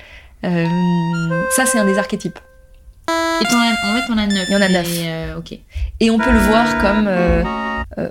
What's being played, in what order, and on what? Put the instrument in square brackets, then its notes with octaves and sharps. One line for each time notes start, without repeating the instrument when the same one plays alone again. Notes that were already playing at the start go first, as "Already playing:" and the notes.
[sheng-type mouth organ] A#5
F6
C5
[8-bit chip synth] E4
F5
A6
[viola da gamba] D3 A#3 [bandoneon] E4 A#4 B4
[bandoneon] E2 [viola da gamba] A3 F#4
[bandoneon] C#4 D#5 A#5 [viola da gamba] F#4